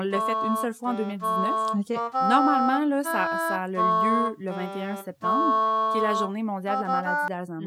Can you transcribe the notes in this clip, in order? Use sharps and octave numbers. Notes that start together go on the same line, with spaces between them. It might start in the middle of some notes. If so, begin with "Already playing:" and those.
A3
G3
A3
A#3
C4
E4
A3
G3
A3
C4
C4
D4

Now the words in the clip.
l'a fait une seule fois en 2019. OK. Normalement là, ça ça a le lieu le 21 septembre, qui est la journée mondiale de la maladie d'Alzheimer.